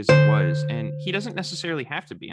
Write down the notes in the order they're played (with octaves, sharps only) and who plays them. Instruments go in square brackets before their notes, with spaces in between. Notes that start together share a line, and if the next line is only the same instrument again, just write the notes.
[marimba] D3 [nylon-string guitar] C5